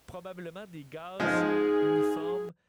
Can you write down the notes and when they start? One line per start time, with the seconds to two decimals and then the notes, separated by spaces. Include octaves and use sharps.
1.20 G#2 F3 G#3 G#4